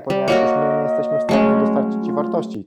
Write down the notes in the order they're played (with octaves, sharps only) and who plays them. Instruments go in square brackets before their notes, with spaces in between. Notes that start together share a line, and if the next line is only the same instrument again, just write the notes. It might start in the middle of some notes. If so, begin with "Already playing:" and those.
[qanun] G3
[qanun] A#3 F#4 A#4 [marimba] C#5 [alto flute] D#5
[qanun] F#3 G#3 C#4 [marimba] A3
[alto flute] F4